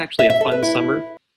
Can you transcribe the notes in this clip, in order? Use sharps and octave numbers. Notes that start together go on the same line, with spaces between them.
E5
E5
A4
B4
E4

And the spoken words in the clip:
actually a fun summer,